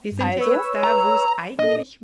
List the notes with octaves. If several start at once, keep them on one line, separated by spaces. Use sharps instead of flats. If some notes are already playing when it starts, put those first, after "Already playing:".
G2
B4 C#5 E6
A#5
A#2 A4 D#5